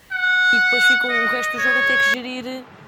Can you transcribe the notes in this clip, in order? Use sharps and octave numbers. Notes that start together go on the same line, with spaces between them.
F#5
D#5
C#5